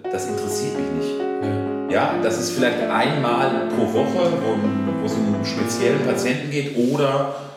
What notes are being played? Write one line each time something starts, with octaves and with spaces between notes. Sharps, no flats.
F#4
G#3
G#3
C#4
G#3
F#4
C#4
G#3
D4
F3
F3
D4
A3
A3
F3
A3
A2
C4
E3
C4
C4
E3
A2
E3
A#2
G3
A#2